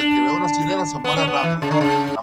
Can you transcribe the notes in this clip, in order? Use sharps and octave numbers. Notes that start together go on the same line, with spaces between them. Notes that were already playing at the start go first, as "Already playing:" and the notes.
Already playing: D4
B3
C#4
B3
E3
C#3
D3
C#3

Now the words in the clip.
el que ve una sirena se muere rápido. La